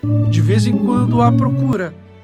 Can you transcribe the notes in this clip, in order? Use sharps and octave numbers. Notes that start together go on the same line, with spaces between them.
A2 D4
A2
G#3
G3 C#4
D4
A#2
D#4
A#2
C#4
C3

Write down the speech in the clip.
de vez em quando a procura,